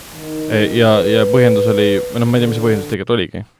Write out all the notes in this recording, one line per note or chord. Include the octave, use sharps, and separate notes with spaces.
D#3
B4
D3